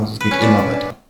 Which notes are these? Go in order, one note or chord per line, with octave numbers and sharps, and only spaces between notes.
B4
C#4
D4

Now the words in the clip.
Also es geht immer weiter.